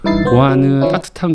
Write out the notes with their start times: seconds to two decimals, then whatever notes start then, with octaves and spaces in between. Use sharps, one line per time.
0.04 G2 E3 D#4 E4 A6 C7
0.24 C#2 B3 C5
0.49 F#3
0.81 D#3 F3 C#4 E4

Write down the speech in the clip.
고환은 따뜻한